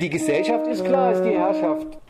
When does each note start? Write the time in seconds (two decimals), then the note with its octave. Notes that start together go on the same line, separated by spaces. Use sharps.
0.18 D#4
0.75 F#3
1.32 D#4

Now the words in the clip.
die Gesellschaft ist klar, ist die Herrschaft